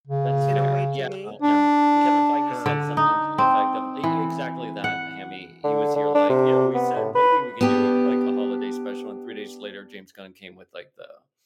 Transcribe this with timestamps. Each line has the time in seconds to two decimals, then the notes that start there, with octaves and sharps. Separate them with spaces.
0.07 C#3
1.42 D4
2.66 D3
2.97 D#4
3.38 C4
4.03 E3
4.84 F#5
5.64 D3
5.96 D3
6.15 D4
6.29 C3
6.75 B3
6.96 A2
7.15 B4
7.61 B3 D4 G4